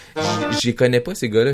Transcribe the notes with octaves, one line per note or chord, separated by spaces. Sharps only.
D#3
F3
D4